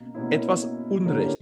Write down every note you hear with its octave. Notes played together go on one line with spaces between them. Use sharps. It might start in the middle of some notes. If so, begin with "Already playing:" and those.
Already playing: B2 A#3 C#4
B2 A#3 C#4 E4
D3 A#3 C#4 E4 G4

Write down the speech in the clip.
etwas Unrecht.